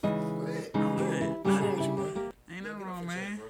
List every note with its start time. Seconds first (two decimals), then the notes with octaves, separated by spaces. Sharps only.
0.03 C#3 E3 G#3 D#4 D#5
0.74 C#3 E3 G#3 D#4
0.98 G4
1.21 E4
1.44 C#3 G3 A#3 G4
1.63 G#4
1.80 E4
1.98 G4
2.15 A#3 G4